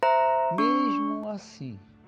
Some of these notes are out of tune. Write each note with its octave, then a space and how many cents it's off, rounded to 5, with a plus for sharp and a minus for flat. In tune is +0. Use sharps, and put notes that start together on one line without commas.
C5 -10 E5 +0 A#5 +0
D4 -25 C#6 +0